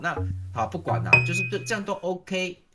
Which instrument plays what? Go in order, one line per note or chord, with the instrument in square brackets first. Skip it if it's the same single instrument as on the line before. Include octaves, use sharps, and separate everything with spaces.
[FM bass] F#2
A#2
[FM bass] B2 [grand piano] D#7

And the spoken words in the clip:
那 好，不管啦，就是这这样都 OK。